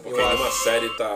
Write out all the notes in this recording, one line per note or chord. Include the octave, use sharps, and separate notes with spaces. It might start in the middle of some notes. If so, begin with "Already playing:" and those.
C5 C#6 D6 E6 F7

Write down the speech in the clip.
porque Eu nenhuma acho. série tá.